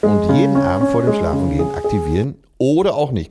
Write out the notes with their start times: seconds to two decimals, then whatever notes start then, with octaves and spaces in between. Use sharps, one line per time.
0.03 G#3
0.29 C#3
0.55 C#4
0.81 C#4
1.07 G#3
1.33 C#3
1.59 G#4
1.84 G#4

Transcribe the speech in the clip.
Und jeden Abend vor dem Schlafengehen aktivieren oder auch nicht.